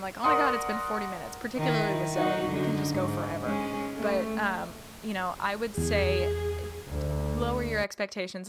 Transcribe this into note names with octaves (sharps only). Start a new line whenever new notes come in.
A#4 D5 F#5 C6 D#6
D#3 D#4 E4
F#3 D#4 F#4
F#2 D3 D#4
G#2
G#3 C#4
A3
E2 G#4
D2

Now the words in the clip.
like, oh my God, it's been 40 minutes, particularly with Zoe. We can just go forever. But, um, you know, I would say lower your expectations